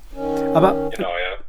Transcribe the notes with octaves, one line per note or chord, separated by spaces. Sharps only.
D#3 C#4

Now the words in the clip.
Aber genau, ja.